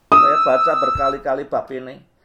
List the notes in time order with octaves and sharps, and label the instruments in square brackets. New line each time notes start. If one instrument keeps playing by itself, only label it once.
[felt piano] D#6 [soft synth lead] E6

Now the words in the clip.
Saya baca berkali-kali bab ini.